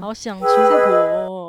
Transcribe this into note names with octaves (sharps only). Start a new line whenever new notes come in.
G#4 B4 G5 E6
D#5